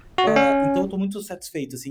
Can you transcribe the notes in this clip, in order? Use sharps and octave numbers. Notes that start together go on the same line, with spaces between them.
F#4
A3
C#4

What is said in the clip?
Uh, então eu tô muito satisfeito, assim.